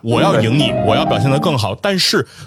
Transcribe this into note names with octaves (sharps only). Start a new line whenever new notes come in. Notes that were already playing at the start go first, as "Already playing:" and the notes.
E3 G3 A#3 D#4
B2
G3 C4 D#4
E5
B2 D#5
F5
G3 C4 D#4 E5
F5
E3 G5
A3 D4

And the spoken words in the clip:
我要赢你，我要表现的更好，但是